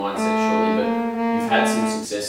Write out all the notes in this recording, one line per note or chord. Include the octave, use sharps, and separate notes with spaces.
A3
A#3
A#3
A3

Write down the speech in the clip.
mindset shortly, but you've had some success